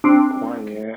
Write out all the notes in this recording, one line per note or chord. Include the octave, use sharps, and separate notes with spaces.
C4 D4